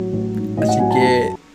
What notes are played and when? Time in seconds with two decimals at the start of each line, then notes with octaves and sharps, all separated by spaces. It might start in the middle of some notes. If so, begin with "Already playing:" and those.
Already playing: A1 F#3
0.13 A1
0.35 G#2
0.57 A1 D#5
0.69 F#5
0.79 F#3 G#5
0.90 A5
1.02 F#2 A5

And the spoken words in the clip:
Así que